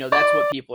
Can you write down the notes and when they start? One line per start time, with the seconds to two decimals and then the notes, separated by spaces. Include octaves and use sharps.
0.12 D5